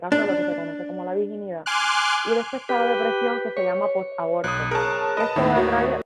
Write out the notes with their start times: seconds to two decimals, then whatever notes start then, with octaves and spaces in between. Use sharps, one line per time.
0.12 D4
1.66 G#5 C6 D6 F6 F#6
2.69 G4 B4
3.57 C#5
4.44 B1 D#6 F#6
4.71 G#4 A#4 C#5 A5 F#6
5.17 B4 D#5 A5
5.36 D#2 A2 D#3 E5
5.56 F#4 A#4 C#5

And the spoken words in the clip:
caso lo que se conoce como la virginidad. Y después está la depresión que se llama post-aborto, que esto va a traer,